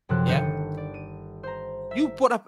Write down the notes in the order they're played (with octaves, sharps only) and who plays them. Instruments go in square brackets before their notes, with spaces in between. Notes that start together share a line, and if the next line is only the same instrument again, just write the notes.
[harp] F#2 C3 F3 A4 F#6
G1 D#3 D4 G6 C#7 D#7
D5
D#7
C5 A#5
E5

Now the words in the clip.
yeah. You put up.